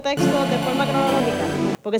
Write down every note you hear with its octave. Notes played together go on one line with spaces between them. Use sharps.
D3 F3 A3 C#4 F4 F#6
F#6
F#2 D3 G3 B3 E4 G6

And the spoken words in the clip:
texto de forma cronológica? Porque